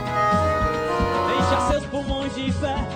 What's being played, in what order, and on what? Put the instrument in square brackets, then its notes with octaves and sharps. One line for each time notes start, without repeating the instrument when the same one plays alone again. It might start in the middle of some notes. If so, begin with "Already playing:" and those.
Already playing: [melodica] G#4
D#5
D#4
A#4
F4
F#3
B3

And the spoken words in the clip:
Encha seus pulmões de fé